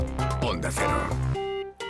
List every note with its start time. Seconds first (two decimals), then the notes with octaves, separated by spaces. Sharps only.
0.20 F#3 G#4 E5
0.78 E3 D4 F4 F5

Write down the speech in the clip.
Onda Cero.